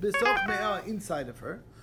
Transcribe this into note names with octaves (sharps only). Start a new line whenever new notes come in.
C#5
G#4
G5
F#4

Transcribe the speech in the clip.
Bisoch me'ah inside of her.